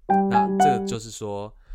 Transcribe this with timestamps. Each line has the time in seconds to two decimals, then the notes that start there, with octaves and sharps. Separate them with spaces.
0.09 G3 G5
0.34 G#5
0.47 G3
0.60 F#5